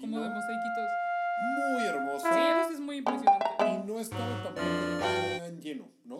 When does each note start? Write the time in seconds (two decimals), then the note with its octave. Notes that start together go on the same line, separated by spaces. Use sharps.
0.17 F5
2.24 E4
3.06 B3 C#4
3.27 G5
3.41 E5 A#5
3.59 G#3 B3 E5
4.12 G#2 F#3
4.56 F2 E3 F3 C4 D4 D5 F6
5.01 G2 F#4 G5